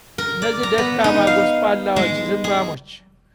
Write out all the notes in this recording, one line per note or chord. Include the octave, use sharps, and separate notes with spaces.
A#4
D5
A#5
B3
D#4
F5
G#3
G#4